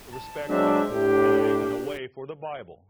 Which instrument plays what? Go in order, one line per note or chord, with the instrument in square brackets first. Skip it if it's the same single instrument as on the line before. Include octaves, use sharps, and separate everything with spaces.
[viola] A5
[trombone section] F#3 G#3 D4 [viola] C4 E5
[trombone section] A2 [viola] D4 G4